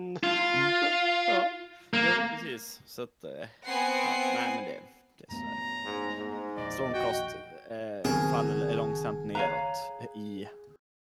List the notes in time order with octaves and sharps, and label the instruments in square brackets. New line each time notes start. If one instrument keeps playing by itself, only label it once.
[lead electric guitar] F4
A#3
[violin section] B3 C4 F#5 G#5 C7
[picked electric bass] F#2 A3 B3 [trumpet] A#5
[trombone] G#2
G#2
[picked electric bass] E1 A#1 [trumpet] D5 [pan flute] D#5
[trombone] F#4 [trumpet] G5
[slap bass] F#1 D#3 C4 [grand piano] B2 F#4 A#4 [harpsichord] G#4
[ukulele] C#5 F5 A#5 [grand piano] F#6 D#7